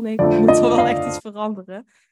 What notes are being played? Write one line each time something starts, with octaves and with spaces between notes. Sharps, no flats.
F2 D3 F3 A3 D5
D#5
F5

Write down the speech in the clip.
Nee, ik moet er wel echt iets veranderen.